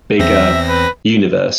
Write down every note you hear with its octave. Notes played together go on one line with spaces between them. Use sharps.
E2 C4 E5 A#6
B4